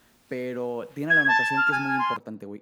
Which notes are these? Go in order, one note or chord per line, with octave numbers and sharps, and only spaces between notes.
G#6
A5
F6
G#5
C6